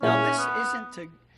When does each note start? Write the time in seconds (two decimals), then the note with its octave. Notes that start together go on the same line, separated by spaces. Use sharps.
0.02 A#2 A#3 C#4 E4 G#4
0.38 B3